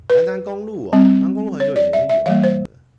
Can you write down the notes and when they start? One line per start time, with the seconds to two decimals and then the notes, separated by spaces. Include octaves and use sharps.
0.10 B4
0.93 G3 C4
1.60 C#5
1.76 D5
1.93 E5
2.09 E5
2.26 E3 G3 A#3 F5
2.43 C5